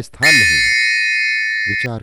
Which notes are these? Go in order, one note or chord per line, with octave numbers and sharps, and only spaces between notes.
A6 A#6 C7 C#7 D#7